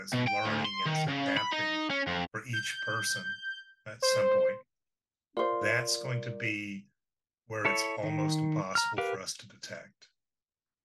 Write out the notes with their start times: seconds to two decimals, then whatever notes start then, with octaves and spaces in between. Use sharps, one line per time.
0.14 B2
0.28 G5
0.46 D2
0.65 C6
0.85 D#3
1.08 C#3
1.37 B5
1.52 D#4
1.90 C#4
2.07 F2
2.53 G6
4.02 C5
5.37 F4 A#4 C5 D5
7.65 E4 A4 C#5
8.03 D#3
8.75 A#5 F6
8.98 G4 A#4 B4 F5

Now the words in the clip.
It's learning and it's adapting for each person at some point. That's going to be where it's almost impossible for us to detect.